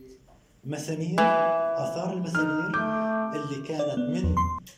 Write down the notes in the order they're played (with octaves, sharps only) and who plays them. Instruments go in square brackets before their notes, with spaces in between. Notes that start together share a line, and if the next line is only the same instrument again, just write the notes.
[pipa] E3
[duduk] D#4 [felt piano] F6
[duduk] A3 [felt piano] D6 G6
[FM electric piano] D5
B3
E2
C6